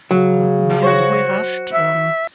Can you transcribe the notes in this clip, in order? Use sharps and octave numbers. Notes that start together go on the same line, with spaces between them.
C#3 F#3
A#2
F#4 C5 C#5
E5